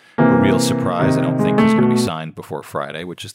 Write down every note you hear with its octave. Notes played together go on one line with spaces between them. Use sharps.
C3 E3 A#3
C3 D#3
G#3
A3
B2 A3